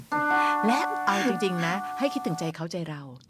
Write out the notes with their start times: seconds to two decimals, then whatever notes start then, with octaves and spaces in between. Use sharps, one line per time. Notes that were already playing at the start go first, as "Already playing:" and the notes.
0.12 D4
0.30 F#4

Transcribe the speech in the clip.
และเอาจริง ๆ นะ ให้คิดถึงใจเขาใจเรา